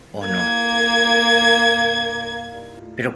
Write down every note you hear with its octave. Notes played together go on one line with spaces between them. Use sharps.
A#3 G#6